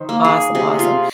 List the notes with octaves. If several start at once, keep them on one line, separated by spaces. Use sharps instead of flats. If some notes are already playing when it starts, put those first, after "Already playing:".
Already playing: D#3 C5
A#3
G#4
C3 G#4
F4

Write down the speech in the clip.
Awesome. Awesome.